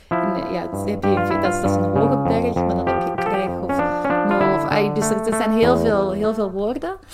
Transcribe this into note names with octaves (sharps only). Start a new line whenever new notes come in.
F3 E4
F3
G2
G2 G4
F4
G2 E4
F4
G2
C#3
F2
F2
F3 G4
F3 G4
A4
G4
F2
C#4
F3 D4
C#4
F3 D4
F4
D3 E4
D3
A3
A3
E2
E2
A3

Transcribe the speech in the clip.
In, ja, heb je, dat, is, dat is een hoge berg, maar dan heb je krijg of mol. Of, dus er, er, zijn heel veel, heel veel woorden.